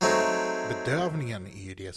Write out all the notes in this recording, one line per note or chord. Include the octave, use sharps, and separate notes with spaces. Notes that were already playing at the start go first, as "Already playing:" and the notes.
F#3 G#3 A3 C4 D#4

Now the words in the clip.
Bedövningen är ju det